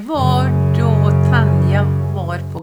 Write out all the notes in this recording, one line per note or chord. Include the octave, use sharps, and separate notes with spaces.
F#2 C#3